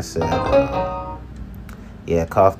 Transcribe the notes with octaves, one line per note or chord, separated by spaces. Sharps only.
A#4
D#3 F#3 C4 C5
C5
C#4 C#5
D#3 F#3 D#4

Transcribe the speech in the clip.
said, um, yeah, cough